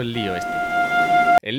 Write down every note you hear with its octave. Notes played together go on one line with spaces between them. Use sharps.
F5